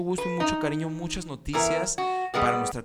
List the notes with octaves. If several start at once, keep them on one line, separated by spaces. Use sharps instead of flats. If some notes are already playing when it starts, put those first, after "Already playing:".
B4
D#4
E2 E3 A#4
F#4
G3 G#3 B3 G4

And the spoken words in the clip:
gusto y mucho cariño muchas noticias para nuestra